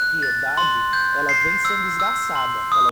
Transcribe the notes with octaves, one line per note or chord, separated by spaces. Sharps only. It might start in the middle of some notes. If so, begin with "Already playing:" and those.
Already playing: F#6
A6
C6
G6
C7
E6
E6
C6
D#6